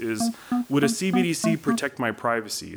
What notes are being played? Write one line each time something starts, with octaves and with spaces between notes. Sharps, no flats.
A#3
B3
A#3
B3
A3
A#3